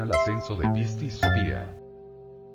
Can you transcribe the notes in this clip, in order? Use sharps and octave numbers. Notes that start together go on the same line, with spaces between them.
E5 C6
A2
F#2 F5 A6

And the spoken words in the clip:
al ascenso de Pistis Sopía.